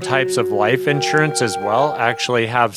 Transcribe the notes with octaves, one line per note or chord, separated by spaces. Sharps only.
F#3
A#4 G5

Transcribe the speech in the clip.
types of life insurance as well actually have